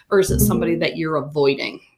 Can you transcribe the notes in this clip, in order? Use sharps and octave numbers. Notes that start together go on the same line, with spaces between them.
C#2 B2
G#3
A#3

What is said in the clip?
Or is it somebody that you're avoiding?